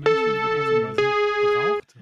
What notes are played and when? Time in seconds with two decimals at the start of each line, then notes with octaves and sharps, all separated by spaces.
0.06 A4
0.98 G#4